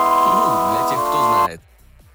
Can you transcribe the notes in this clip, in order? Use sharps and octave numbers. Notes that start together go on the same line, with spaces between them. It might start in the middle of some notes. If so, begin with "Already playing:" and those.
Already playing: G#3 B3 E4 C6
A3 D4 F4 C6